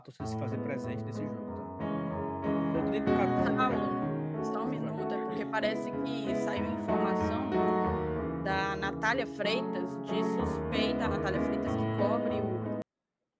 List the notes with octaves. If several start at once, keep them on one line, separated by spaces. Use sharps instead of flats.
A2
G#3 B3
A2
G#3 B3
F#2
C#3 E3 G#3 C#4
F#2
C#3 E3 G#3 C#4
C#2
B2 G#3 C#4 F#4
C#2
B2 G#3 C#4 F#4
D#3
A3 C#4 F#4
D#3
A3 C#4 F#4
C#3
G#3 B3 E4
C#3
G#3 B3 E4
G#2
F#3 A3 D#4 F#4
G#2
F#3 A3 D#4 F#4
D#2
C#3 E3
D#2
C#3 E3
C#3
F#3 A3 C#4 G#4
C#3
F#3 A3 C#4 G#4
D#2
C#3 G#3 B3 E4
D#2
C#3 G#3 B3 E4
A2
G#3 B3 D#4
A2
G#3 B3 D#4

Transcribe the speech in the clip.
torcida se fazer presente nesse jogo, tá? Rodrigo Catunda. vai, Saulo. Só um Vai. minuto, é porque parece que saiu informação da Natália Freitas de suspeita, a Natália Freitas que cobre o,